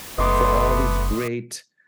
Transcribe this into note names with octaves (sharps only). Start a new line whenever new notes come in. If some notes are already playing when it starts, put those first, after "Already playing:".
F#1 A3 B3 D#5 C6 D6